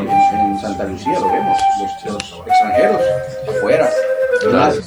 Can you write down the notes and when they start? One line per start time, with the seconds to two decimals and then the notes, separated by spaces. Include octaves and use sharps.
0.08 G5
1.06 A5
1.22 A5
1.29 G5
2.50 F#5
2.74 D#5
2.98 C5
3.47 A4
3.53 C5
3.58 B4
3.70 D#5
3.83 D#5
3.95 C5
4.08 C5
4.19 C5
4.31 B4
4.43 A4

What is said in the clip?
En, Santa Lucía lo vemos, los, los extranjeros afuera.